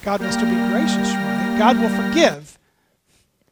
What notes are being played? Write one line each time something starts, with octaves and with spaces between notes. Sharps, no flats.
G3 A#3 G5 F6 A#6